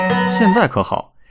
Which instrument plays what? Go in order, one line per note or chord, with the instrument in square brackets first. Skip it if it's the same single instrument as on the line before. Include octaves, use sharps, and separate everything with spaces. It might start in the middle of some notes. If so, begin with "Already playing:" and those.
Already playing: [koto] F#3 [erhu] A#5
[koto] B3